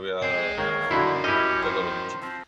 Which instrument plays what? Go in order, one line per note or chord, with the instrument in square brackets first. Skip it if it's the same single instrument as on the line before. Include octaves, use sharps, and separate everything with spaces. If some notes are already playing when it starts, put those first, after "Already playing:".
[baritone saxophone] C4 [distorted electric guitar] G#4 D#5
[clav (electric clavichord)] D#3 [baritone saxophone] A#3 [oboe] C#5
[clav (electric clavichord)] D3 D#4 E4 [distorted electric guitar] F#4 A#4 [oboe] C6
[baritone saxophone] C#4 [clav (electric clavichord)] E4 D#5 [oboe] G4
[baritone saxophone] D#3 [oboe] C5
[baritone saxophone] F3 [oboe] C4